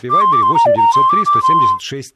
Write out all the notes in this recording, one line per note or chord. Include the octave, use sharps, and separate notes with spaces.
D6
C6
D6
C6
A#5
D5
A#5
C6
D6
D6
C6